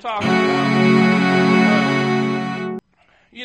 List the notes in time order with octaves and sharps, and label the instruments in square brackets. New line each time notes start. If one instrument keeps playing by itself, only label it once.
[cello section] C#3 F#3 A3 F#4